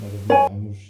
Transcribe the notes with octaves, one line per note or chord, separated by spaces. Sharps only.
C#5 G#5